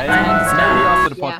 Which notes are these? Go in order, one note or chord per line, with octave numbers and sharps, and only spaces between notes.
A1 G#2 F3 F#5
E5
C#5
B1 B2 F#3 B3